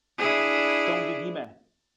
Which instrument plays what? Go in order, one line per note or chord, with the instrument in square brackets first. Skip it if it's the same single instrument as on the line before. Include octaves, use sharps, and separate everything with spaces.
[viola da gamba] D4 E4 G#4